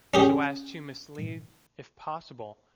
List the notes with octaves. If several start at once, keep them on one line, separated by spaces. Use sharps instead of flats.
C#4 G4 G#4